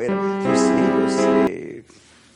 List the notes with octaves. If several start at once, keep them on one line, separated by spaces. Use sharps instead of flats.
G3
C4 E4 G#4
G3
C4 E4 G#4